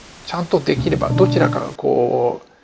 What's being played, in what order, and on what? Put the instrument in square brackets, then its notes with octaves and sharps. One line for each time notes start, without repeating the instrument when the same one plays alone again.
[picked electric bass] D2 C3 C#4
[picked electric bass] B2 D3 G#3 [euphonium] D4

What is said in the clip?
ちゃんとできればどちらかがこ